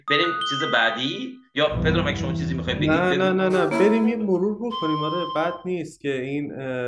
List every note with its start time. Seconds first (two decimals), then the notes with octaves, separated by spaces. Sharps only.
0.08 D#6
0.23 F#6
0.41 G7
0.60 B6
1.69 B1 E2 G2 E3 F3 B3
2.12 E2
2.62 G#1 F2 G3
3.39 D#3
3.52 G4
3.71 A#3 C#4 E4
4.03 B3
4.71 C6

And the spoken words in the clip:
بریم چیز بعدی؟ یا پدرام اگه شما چیزی می‌خواید بگید نه نه نه نه. بریم یه مرور بکنیم. آره بد نیست که این